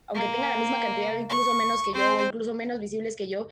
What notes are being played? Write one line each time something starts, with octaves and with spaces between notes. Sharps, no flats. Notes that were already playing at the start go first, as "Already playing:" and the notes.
A#3
C#6
C4 C5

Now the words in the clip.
aunque tenga la misma cantidad, incluso menos que yo o incluso menos visibles que yo,